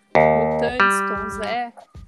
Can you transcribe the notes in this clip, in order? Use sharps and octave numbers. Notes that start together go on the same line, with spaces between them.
D#2
G3